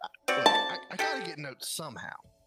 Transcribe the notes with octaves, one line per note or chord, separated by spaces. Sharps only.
C4 F#4 D5
A5
G4 A4